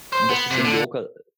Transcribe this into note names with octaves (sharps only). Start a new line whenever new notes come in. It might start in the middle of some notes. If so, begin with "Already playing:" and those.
C5
B3
C3
D3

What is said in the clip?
und das ist im Yoga